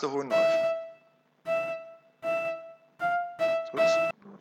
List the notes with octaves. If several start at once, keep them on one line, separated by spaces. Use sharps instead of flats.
E5
E5
E5
F5
E5
E5